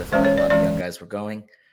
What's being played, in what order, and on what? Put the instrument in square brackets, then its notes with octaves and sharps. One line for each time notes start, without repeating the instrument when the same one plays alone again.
[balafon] E3 G#3 C#4 C5
C#5
D5
E3 G#3 C#4 D5